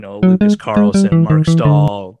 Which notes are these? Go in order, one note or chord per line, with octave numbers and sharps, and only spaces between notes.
F#3
G#3
G#3
G3
E3
D#3
E3
D3